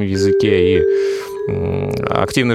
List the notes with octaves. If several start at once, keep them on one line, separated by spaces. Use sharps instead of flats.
G4
A4
G4
B5
G#4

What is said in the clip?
языке и активной